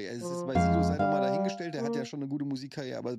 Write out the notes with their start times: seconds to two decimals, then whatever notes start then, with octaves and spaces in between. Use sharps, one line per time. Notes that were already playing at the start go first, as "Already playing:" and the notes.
0.21 F3
0.55 F2 G#3 F5
0.99 G3 F5
1.78 A#3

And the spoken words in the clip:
Es ist bei Sido sei nochmal dahingestellt, der hat ja schon eine gute Musikkarriere, aber